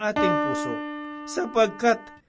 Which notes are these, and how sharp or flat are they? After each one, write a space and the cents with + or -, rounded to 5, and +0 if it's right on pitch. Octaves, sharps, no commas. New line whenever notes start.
D4 +20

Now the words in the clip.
ating puso, sapagkat